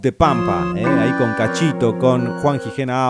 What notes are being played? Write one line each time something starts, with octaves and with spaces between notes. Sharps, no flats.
G#1 F3 F4 C#5 C6 D#6 E7
C#4 E4 B4 D5 G5
F3 C4 A#4 C#5
F#6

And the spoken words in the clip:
the Pampa, ¿eh? ahí con Cachito, con Juan Gijena